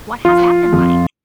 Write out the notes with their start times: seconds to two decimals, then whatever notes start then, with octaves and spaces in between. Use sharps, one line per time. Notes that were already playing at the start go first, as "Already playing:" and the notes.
0.25 F3 F4
0.73 F2